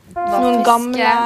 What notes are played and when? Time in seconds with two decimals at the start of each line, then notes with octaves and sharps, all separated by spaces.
0.17 F4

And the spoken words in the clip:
Noen friske. gamle.